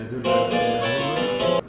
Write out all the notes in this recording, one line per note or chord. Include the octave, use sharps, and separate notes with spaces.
E3 A#3 C4 F#4
G#3 A#3 B3 D#4 G#4 D5
C#5 E5 F#5 G5 A5 B5
E4 F4 A#4
E3 G3 B3 D4
E3 F3 G#3 C#4 E4